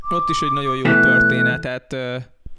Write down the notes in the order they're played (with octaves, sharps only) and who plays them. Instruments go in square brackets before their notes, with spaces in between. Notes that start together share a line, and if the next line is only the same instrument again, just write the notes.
[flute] D6
[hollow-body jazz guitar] B2 E3 A3 [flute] F#6